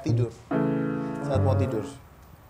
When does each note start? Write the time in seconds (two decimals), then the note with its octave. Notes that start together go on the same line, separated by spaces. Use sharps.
0.09 A#2
0.51 C#3 E3 A3
1.35 G2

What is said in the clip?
tidur. Saat mau tidur.